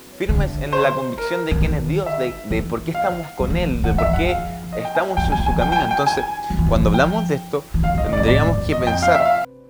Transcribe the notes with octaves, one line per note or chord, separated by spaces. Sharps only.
D3
C5
A#4
D3
D#3
E5
E3
F5
F#3
F3
F#3
F3
E3 F#5
F3
E5
F3
F#5
F#3
F3 F5
D#5
G5
G#5
F3 G5
F#3
G#5
F3
G#5
F3
F#3 G5
G5
G#5
G5
G#5
F#3
F3
E3
F3
G5
E3
D#3 F5
D3
D#5
C#3
D5
C3
G#2 D5
G#2
F#2
F2 D#5
G5
F5
E5
F5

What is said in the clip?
firmes en la convicción de quién es Dios, de, de por qué estamos con Él, de por qué estamos en su, camino. Entonces, cuando hablamos de esto, tendríamos que pensar